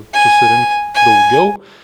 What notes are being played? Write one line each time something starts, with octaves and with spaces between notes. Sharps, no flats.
G#5
G#5